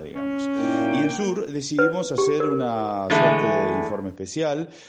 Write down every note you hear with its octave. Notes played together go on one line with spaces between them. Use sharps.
C#4
A#2 A#3 D#4 E4 G5
B4
G4
A#4
D3 E3 G#3 A3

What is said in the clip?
digamos. Y en Sur decidimos hacer una suerte de informe especial